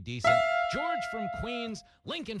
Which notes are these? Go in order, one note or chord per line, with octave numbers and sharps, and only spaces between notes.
E5 F5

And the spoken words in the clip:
decent. George from Queens, Lincoln